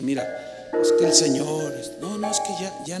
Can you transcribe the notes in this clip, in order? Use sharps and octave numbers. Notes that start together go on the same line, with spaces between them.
C5 D5 D#5 F#5
D#4 F4 A#4 C5 D#5
D4 D#4 D#5 E5
C#5
G#4
D5 D#5 G5 G#5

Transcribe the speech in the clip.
mira, es que el Señor, no, no, es que ya, ya